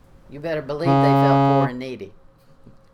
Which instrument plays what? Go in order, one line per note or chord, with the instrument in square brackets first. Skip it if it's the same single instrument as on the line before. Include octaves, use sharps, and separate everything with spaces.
[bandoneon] C#3